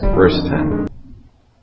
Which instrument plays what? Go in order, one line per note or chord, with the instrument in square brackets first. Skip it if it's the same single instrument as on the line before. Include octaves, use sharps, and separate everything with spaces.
[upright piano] G3
F3
D#3
[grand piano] F2 [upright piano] D3
[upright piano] D#3
[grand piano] D3 [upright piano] G#3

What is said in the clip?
Verse 10.